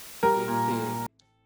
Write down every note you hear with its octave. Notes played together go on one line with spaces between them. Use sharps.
G3 A#4
A#2
A#2